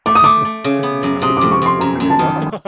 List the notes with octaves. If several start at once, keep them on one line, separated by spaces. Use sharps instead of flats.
A3 D6
D#6
A3 D6
A3
C#3
B3
F#2
C3 D#6
F2 D6
C#6
F2 C6
F#2 A#5
F#2
A5
D#3